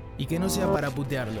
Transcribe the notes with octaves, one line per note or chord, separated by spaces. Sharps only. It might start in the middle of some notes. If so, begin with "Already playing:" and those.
D#2
G3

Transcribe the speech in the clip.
y que no sea para putearlo?